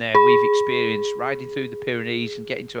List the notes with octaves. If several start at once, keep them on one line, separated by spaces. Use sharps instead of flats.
G#4 B5